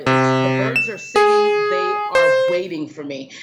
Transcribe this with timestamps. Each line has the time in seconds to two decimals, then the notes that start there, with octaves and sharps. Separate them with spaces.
0.06 C3
0.76 E7
1.16 G#4
2.15 C5